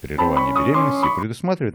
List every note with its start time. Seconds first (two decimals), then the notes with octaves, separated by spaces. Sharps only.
0.18 C4 A5 B5
0.37 B5 C#6
0.46 C#4
0.56 C#6 D#6
0.74 C#4 C6 D6
1.03 B5 C#6